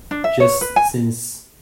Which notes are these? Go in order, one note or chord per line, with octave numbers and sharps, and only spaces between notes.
D4
E5
C#5
B4
G#5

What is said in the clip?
just since